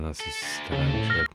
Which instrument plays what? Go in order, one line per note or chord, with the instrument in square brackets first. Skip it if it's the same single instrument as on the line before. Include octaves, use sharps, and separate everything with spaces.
[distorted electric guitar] A4
D2
[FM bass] C#3 [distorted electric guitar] F3 A4
[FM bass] A2
[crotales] F6 A#6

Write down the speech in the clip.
nas i staramy się jak